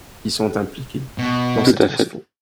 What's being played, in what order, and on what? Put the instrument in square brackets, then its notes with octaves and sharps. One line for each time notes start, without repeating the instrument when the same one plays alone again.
[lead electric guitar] B2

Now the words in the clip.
qui sont impliquées dans Tout à fait.